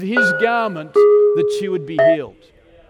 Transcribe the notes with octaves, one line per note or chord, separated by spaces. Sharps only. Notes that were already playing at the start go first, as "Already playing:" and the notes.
C5
G#4
E5